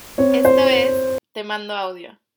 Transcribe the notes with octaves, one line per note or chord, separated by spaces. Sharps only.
C4 C#5
C5